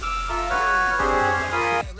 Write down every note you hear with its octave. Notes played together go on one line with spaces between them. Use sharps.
D6 E6 F6
F4 A4 E5 A#5 E6
F#4 B4 C#5 F6
C4 D4 G4 G#4 C5 C#5
C6 F6
F4 A#4 G#5 B5 C6 D#6